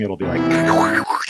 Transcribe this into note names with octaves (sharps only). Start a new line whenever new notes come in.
E2 C3 E3
E4
G#2 C#4